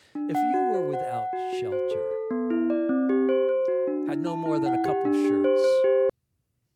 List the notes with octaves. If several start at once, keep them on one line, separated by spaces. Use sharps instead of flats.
D4
F#5
F#4
C5
F#5
F#5
F#4
F#4
C5
A4
A4
B3
E4
D5
C4
G4
C5
C5
F#4
D4
E4
A5
E4
F#5
G4
D4
G4
C5
C5
G4